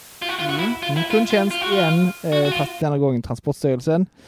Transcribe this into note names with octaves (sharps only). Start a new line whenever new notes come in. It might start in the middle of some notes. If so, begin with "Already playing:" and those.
F4
F#4
F4
F#4
E4
F4
E4
F4
F4
F4
F#4
F4
F#4
F#4
F4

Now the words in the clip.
Mm. Mm, kundtjänst igen, eh, fast denna gången Transportstyrelsen.